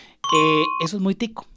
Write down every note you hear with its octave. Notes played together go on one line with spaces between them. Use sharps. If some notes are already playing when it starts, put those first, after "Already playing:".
C#6
C6
D#7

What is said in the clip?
Eh, eso es muy tico.